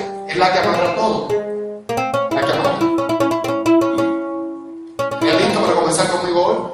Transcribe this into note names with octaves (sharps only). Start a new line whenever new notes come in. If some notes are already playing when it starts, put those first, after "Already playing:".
Already playing: G3
G#3
C4
C4
G#3
A#3
C4
C#4
E4
C#4
C4
C#4
E4
C#4
E4
C#4
E4
C4
C#4
E4
C#4
C#4
C#4
C#4
E4
C#4
A#3
C4
A#3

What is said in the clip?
es la que amarra todo. La amarra. ¿Estás listo para comenzar conmigo hoy?